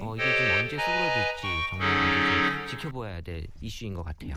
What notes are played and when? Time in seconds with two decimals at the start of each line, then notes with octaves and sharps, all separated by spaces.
0.18 G4 A4 C5 C#5 D#5 G5
0.77 B4 D#5 G#5 A#5
1.43 G5 C#6
1.79 D3 F#3 C#4 D#4 G#4 A4